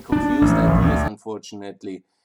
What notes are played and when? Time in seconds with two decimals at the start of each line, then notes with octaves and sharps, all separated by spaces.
0.12 D4
0.41 A1
0.67 A#1
0.82 D2